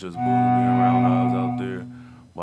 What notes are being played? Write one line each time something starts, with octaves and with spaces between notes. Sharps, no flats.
B2 F#5